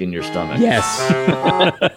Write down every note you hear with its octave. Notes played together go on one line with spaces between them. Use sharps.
D#3 G#4
F#3 A3 A4
C3
F#3 G#4